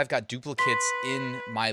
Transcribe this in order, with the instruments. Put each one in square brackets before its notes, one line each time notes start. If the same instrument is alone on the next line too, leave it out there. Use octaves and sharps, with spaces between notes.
[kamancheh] B4 [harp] C6 [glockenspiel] B6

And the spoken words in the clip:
I've got duplicates in my